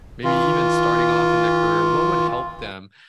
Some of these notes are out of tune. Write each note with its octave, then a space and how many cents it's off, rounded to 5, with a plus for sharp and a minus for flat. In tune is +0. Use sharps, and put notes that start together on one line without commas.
E3 -35 F4 +0